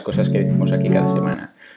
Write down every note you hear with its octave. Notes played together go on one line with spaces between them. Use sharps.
C#3 F#3 A3
C#3 F#3 A3
D3 F#3 C#4 F#4 A4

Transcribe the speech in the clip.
cosas que decimos aquí cada semana.